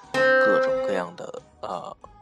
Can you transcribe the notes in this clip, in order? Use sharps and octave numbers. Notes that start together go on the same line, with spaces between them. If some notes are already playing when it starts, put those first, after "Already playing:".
C4